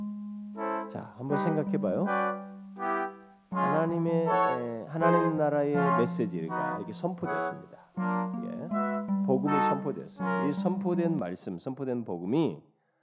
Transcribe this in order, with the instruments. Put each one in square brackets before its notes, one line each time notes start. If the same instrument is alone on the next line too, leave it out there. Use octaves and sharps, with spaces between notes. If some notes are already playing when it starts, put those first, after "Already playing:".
Already playing: [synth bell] G#3
[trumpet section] C#4 E4 A4 C5
[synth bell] G3 [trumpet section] D#4 G4 B4
[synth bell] G3
[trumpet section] C#4 F#4 B4 D5 G5
B3 E4 G4
[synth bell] F#3 [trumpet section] G#3 C#4 F4 G#4
[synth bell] E3
F3
[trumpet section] E4 A4 C#5 F#5
[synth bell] F3 [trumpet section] D#4 G#4 C5
[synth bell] E3
[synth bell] F3 [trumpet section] A3 C#4 F4
[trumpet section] B3 D#4 F#4 B4
B3 E4 G#4 C#5 F#5
[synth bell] F#3 [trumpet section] A#3 D4 F4 A#4
[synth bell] A#3
[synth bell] G#3 [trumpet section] F#4 B4 E5
[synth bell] G3
[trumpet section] D#4 F#4 A4
[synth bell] F#3 [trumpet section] C#4 F4 A#4
[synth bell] G3
F#3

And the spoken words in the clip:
자, 한번 생각해 봐요. 하나님의 하나님 나라의 메시지가 이렇게 선포됐습니다. 예. 복음이 선포됐어요. 이 선포된 말씀, 선포된 복음이